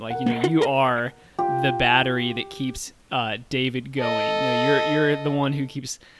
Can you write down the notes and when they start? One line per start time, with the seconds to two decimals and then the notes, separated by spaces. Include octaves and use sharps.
0.10 A#4 F#5
1.38 F4 G4
3.99 A4 D#5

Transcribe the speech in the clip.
Like you know you are the battery that keeps uh, David going. You know you're you're the one who keeps